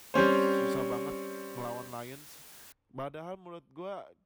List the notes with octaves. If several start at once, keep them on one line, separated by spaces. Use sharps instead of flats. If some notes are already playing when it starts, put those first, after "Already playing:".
G3 C4 C#4 C5